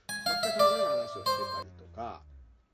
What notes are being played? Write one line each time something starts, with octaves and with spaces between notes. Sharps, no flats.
G#5
F5
E5
D5
C5